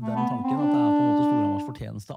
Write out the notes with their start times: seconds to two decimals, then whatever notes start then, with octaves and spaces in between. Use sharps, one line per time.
0.02 A3
0.16 B3
0.30 B3
0.44 C4
0.57 D4